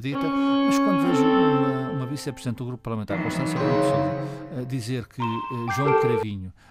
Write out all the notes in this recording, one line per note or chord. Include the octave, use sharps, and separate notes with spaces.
C#4 C#6
C4 A4
D#3 E3 F#3 D#4
C#3 C4
A#5 C6 E7
G5 D6 G6 C7
G4 A4 A#4 A5 D7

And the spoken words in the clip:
dita, mas quando vejo uma, uma vice-presidente do grupo parlamentar, Constância Urbano de Souza, uh, dizer que uh, João Cravinho